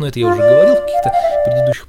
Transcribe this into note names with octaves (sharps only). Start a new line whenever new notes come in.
F4
D5
F5
G5
F5
E5
D5